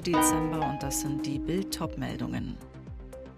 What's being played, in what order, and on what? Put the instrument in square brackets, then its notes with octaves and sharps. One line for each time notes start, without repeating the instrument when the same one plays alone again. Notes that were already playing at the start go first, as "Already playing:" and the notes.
[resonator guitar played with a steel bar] B3 A#4 G5 [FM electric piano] D#4
[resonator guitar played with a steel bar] G#5